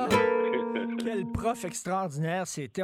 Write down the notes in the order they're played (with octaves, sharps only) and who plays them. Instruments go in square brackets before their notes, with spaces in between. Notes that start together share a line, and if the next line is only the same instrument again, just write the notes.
[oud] A#3 A4 B4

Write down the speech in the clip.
Ah! quel prof extraordinaire c'était.